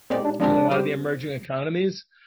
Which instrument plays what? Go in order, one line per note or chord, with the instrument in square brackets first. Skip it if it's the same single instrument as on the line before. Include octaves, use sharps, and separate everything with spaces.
[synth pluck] A#2 G#3 D#4 G4 D5 [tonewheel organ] C4
[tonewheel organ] D4
[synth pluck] F3 G#3 C4 G4 A#4 [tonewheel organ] D4
[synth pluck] G3 C4 G4 C5